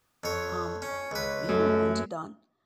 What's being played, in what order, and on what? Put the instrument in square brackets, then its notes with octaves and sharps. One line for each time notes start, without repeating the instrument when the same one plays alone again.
[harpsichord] F2 C#5
C#4
C#2 B4
[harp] F#2 [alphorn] A3